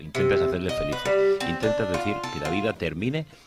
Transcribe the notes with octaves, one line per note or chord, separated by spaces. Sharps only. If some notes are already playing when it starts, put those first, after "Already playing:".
C3
D#5
B4
G3
C4
D4
F4
A4
F4